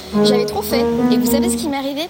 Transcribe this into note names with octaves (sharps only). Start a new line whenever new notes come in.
D#2 G#3
D#2 A#3
B3
D#2 A#3